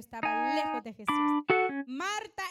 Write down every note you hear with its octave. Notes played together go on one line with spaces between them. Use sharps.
D#4 G#5
D4 B5 D6
F#4 A4 F#5
C#4